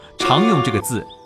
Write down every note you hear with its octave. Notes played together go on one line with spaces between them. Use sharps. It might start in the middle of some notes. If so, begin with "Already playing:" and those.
F4 F#4 C#5 D6